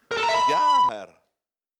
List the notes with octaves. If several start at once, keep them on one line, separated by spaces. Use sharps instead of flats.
A#4
A4
A#5
E5
B5